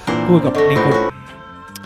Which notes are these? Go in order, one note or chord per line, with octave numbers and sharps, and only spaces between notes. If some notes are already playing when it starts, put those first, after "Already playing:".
A#2 E3 D4 A#4 C5 F#5
C4 D4
D3 A3 D#5 C#6 A#6
A2 B3 C4 F4 C5 B5
C#4 F#4